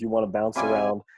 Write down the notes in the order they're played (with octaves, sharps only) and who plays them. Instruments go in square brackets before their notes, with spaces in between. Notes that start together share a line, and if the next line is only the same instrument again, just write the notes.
[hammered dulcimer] C3 [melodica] G3 C#4 F4 [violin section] G#5 [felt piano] B5 D6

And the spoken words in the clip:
You want to bounce around